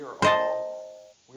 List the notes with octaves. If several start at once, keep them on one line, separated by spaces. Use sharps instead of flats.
C5 D#5 A5